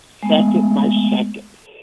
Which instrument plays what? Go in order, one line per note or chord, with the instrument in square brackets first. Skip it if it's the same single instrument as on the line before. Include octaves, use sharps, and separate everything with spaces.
[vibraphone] G#3 A3 B3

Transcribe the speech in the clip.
second by second.